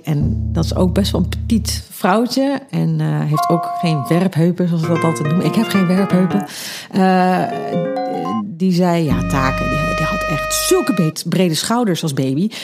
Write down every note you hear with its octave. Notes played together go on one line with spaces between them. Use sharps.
D#2 A2 A3
F5 C6 C#6
A#2
C5
D#5
F3
F5
D5
G#4
E3
D3
F5
G#4
C5
C#4
F#5
G5
C6
G1 F3 C#4 D#5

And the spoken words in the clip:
en dat is ook best wel een petit vrouwtje. En uh, heeft ook geen werpheupen, zoals ik dat altijd noem. Ik heb geen werpheupen. Uh, die zei, ja, Taken, die, die had echt zulke brede schouders als baby.